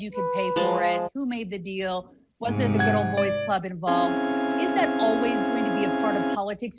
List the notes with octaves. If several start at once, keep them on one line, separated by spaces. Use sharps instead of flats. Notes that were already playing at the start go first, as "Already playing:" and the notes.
B4
F3 G#3 A5
G#2 C3
F#5 G#6
D5
C4 C#4 E4 G#4 F5 G#5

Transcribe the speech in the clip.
you could pay for it, who made the deal, was there the good old boys club involved? Is that always going to be a part of politics,